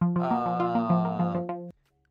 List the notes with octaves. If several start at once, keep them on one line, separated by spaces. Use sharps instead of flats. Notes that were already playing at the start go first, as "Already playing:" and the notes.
F3
F3
A#3
F3
F4
A#3
F3
A#3
F3
F3
F3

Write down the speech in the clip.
а,